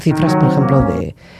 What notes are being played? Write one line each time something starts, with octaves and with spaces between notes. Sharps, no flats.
D#3
F#3
C4
A#3
C#4